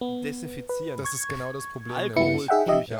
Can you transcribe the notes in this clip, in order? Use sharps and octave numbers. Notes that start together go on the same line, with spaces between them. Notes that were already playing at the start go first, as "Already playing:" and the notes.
B3
B4
C#6 G#6
C#3 B3 E4 C#7
D#4 G#4 E5 F#5 G5
F3 D#4 G4 D#5 E5